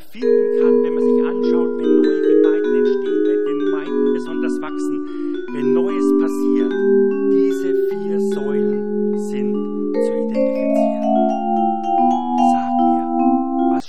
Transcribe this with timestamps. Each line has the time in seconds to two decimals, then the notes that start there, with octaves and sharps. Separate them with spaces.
0.22 B3 G#4 A#4
0.61 B3
1.02 B3
1.44 F4
1.83 D#4 G4
2.03 G4 A4
2.24 D#4 G#4 A#4
2.44 F#4 G#4
2.64 B3 F#4 G#4
2.85 G4
3.06 D#4 F#4 G#4
3.25 F#4 G#4
3.46 D4
3.60 G4
3.67 F#4
3.86 B3 F#4 G#4
4.06 F#4
4.26 D4 F#4
4.68 D4
5.08 F4
5.34 F#4
5.48 B3
5.62 G4
5.89 D4
6.30 B3
6.60 F#4
6.71 G#3 G4
7.11 C#4
7.51 F#4
7.91 G#3
8.32 G#3 F#4 G#4
8.73 G#3
9.13 G#3
9.54 D4
9.94 A3 A#4 C5
10.34 C#4 C5 D5
10.55 C#5 D#5
10.70 E5
10.76 A3 D#5 F5
11.02 E5 F#5
11.16 F4
11.29 F5 G5
11.56 E4 F5 G5
11.84 F5 G5
11.98 B3
12.11 F#5 G#5
12.38 B3 F5 G5
12.79 E4
13.20 C4
13.59 F4